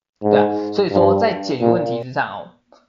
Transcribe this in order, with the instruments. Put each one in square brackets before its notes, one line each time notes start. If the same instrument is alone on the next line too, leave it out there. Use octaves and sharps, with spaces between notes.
[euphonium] G#2
G2
A#2